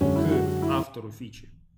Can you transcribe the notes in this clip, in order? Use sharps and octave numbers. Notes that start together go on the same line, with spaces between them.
F#2 D3 G#3 C#4
E4
F#4
F#4
E4